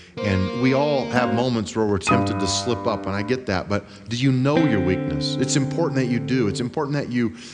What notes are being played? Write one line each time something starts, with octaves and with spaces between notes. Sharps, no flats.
A#3 C5
A#3 C#4 F#4 C5
G2 D#6 D#7
D3 C4